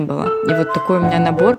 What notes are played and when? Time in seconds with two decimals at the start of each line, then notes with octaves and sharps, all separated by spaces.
0.23 A4 E6
0.49 E5 F#6
0.69 C6
1.02 A#1 F#5
1.37 B4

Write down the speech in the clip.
было. И вот такой у меня набор